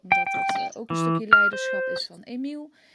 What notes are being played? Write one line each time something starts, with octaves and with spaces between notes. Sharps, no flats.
G5
G5
E3
F6
C5